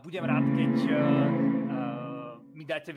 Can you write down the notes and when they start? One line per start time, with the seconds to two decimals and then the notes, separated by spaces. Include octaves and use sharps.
0.18 C#3 E3 A3 A#3 C4 C#4